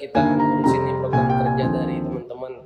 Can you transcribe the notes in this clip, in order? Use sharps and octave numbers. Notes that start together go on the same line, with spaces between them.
G1 G2 D#3 A#3 G#5
A#5
F2 C3 G3 C4 A#5
C2 A#2 G3 C4 G#5
G5
G#5
D#2 D3 F3 C4